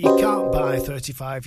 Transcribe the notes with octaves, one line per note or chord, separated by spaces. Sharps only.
C#4 F#4 G4 B4 C5 D#5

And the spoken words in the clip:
you can't buy 35